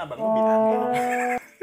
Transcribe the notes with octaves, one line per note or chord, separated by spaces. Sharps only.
A3
B3